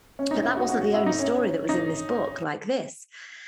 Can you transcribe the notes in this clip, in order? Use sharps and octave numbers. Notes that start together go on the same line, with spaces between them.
C#4
D#4
E4
F#4
F#4
F#4
E4
D#4
C#4
D#4